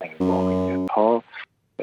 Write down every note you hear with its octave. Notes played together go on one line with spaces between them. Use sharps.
F#2